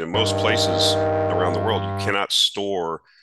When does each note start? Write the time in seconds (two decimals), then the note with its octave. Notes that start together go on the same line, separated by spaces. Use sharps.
0.14 G2 D#3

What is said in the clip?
In most places around the world, you cannot store